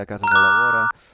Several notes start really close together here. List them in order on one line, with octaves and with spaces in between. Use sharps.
A#5 F6 F#6 D6